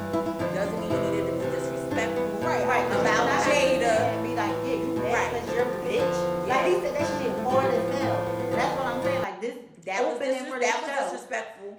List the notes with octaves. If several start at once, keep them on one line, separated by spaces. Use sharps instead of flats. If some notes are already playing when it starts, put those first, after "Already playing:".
Already playing: G2 E3
E4
E4
F2 D3 F3 E4
D4
D4
E4
F2 C3 E3 E4
D2 C3 E3
G2 E3 D4
B3
E2 B2 B3
F2 C3 E3
E2 D3 F3 D4
A2 E3
A2 E3
E2 B2
D2 D3 F3
B3
G3
B3
E2 D3 F3
D2 D3 F3
G2 D3 F3 E4
D4
C4
A3
A2 F3 G3
G3
A3
B3
A2 F3 C4
D4
B3
B3
F2 D3 F3
A2 F3